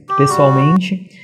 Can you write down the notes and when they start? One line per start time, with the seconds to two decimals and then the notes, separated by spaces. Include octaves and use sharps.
0.09 G4
0.29 G3 F#4